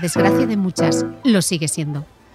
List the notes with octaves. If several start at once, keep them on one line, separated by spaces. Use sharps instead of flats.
A2 E3 B3 E4
A2 E3 B3 E4